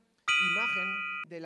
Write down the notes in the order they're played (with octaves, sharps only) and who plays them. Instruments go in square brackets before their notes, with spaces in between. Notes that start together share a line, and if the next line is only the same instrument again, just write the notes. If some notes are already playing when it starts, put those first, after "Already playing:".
[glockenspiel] D#6 F6 B6 D7 D#7 F#7